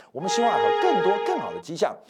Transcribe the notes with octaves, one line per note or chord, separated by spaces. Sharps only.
G#4 A#4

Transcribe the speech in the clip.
我们希望还有更多更好的迹象。